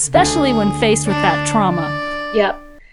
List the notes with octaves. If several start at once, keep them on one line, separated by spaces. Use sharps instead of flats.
D2 D3 G#4
D4 A5
D5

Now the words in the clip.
especially when faced with that trauma. Yep.